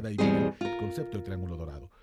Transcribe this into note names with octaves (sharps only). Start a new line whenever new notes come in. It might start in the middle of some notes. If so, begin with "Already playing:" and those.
E2 G2 B2 G3 C4 G#4
F4 A#4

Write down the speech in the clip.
De ahí viene el, concepto del triángulo dorado.